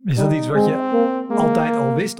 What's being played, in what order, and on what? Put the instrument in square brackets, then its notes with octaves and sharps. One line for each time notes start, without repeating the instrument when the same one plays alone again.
[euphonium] G3 [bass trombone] D#4
[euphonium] G#3 [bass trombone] C4
[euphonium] A#3
[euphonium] G#3 [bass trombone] A#3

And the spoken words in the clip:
Is dat iets wat je altijd al wist?